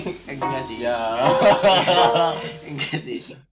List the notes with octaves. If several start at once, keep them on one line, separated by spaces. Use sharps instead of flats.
D#4 F#4
C4 C5 B5
A#4 D5 F5